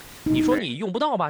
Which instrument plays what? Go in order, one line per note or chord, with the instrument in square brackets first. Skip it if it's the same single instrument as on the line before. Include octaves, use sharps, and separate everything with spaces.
[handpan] D#4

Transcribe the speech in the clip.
你说你用不到吧？